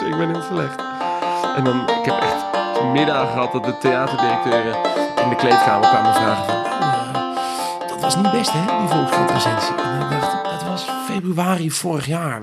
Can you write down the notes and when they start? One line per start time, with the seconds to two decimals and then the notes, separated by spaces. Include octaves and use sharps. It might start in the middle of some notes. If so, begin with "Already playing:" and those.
Already playing: A4
0.12 C4
0.35 C4
0.57 C4
0.79 C4
1.01 F3
1.22 F3
1.44 C4
1.66 C4
1.88 A#3 A#4
2.09 G3
2.22 A4
2.32 D4
2.54 G3 F4
2.76 A#3
2.97 G3
3.19 A#3
3.42 F3
3.64 D4
3.85 F3 F4
4.07 A#3
4.18 G4
4.29 F3
4.52 A#3 D5
4.73 F3
4.85 E5
4.96 D4
5.17 F3 D5
5.39 A#3
5.51 G4
5.61 F3
5.83 C4 G4
6.05 C4
6.16 E4
6.27 G3
6.49 G3 F4
6.65 F4
6.72 C4
6.82 G4
6.93 C4
7.15 C4 F4
7.37 C4
7.59 F3
7.81 F3
8.03 C4
8.25 C4
8.47 A3
8.68 F3
8.91 C4
9.12 F3 F4
9.29 F4
9.35 A3
9.46 E4
9.57 F3
9.62 F4
9.78 C4 F4
10.01 C4
10.12 A4
10.23 G3
10.45 G3
10.67 C4
10.88 C4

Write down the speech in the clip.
Ik ben heel slecht. En dan, ik heb echt middag gehad dat de theaterdirecteuren in de kleedkamer kwamen vragen van, nou, eh, dat was niet best hè, die Volkskrant recensie. En dan ik dacht, dat was februari vorig jaar.